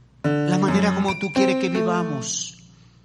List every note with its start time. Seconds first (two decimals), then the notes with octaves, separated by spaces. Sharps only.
0.24 D3
0.68 F#2
1.08 D7
1.36 C4
1.75 A3